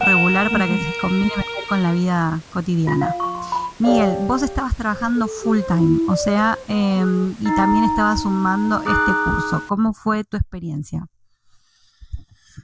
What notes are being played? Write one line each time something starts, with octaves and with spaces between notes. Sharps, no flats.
A#4 F#5 E7
F4
F5
C#6
C6
B5
G4 A4 C#5 D5 F5
C5
A4
G4
C5
E4
D5
C5
B3
G#4
D#4
D#4 G#4 D6 F#6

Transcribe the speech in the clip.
regular para que se combine mejor con la vida cotidiana. Miguel, vos estabas trabajando full time, o sea, eh, y también estabas sumando este curso. ¿Cómo fue tu experiencia?